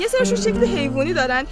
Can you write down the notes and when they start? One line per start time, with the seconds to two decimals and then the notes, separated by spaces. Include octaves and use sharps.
0.20 G3
0.32 G#3
0.44 G3
0.56 A#3
0.68 A#2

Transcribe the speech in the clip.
یه سریشون شکل حیوانی دارن.